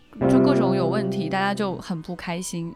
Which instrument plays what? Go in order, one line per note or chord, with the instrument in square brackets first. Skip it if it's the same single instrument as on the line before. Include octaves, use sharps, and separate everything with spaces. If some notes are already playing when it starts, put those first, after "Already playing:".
[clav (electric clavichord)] C3 G3 C4 F4